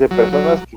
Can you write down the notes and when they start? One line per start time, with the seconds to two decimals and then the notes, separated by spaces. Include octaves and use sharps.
0.11 F#3
0.33 F#3